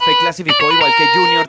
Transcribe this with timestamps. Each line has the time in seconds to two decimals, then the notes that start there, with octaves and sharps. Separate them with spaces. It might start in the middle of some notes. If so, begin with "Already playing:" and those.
Already playing: B4
0.50 D5
0.61 C#5
0.70 B4
0.81 A#4